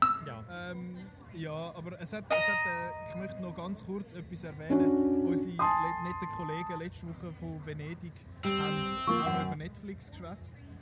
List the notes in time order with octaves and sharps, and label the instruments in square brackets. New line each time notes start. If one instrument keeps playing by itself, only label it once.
[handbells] E6
[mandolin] D#5 A#5
[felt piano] C#4 D4 F#4
G#5 A5 C6 D#6
[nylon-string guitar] G3 [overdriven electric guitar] C4
[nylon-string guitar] F3 A#3 F4 [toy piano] C#6
[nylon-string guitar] F#2 [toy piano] F#5